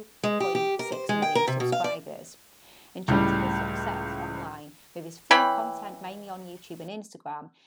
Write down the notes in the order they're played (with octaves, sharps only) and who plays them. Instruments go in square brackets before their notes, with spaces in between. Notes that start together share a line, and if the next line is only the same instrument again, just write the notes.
[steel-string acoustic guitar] G#3
G4
G4
A#4
C5
G#3
G5
A#4
C3
B2
F5
D5
[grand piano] C#2 A2 G3
[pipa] E3 C#5 G5 B5